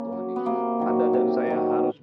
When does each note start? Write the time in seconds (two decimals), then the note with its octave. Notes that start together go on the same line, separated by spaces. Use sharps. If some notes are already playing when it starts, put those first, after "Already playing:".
Already playing: C#3 A#3
0.12 F#3
0.36 B3
0.46 C3 A#3
0.79 D#3 F#3
1.13 C3
1.47 D#3 F#3